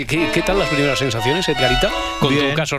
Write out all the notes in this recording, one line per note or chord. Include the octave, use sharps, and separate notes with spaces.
A3 D#4
C5 E5
F#5 A#5
E5 F#5
E4 C#5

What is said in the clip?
¿Qué, qué tal las primeras sensaciones, Edgarita? Con Bien. tu caso